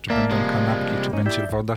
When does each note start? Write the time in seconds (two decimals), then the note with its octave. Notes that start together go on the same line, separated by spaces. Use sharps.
0.10 G#2 A#3 D5 E5 F5 A5
0.31 C3 F3 G3 G#3
1.13 G#2 C#4 D#4
1.26 E4 G4 D5 E5 G6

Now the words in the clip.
czy będą kanapki, czy będzie woda,